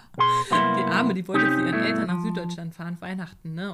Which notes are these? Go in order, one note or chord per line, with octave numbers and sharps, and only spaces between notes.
B2 G#4 C6
C2 F#2 A#3 B3 E4 C6
C3 C4 C#4 D#4 G4
G2 B2 A3 E4
F3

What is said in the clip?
die Arme, die wollte zu ihren Eltern nach Süddeutschland fahren, Weihnachten, ne?